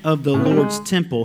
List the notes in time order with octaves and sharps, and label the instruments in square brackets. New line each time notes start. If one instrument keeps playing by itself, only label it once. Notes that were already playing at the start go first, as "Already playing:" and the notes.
[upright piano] A2
B3
C4
G3
G#3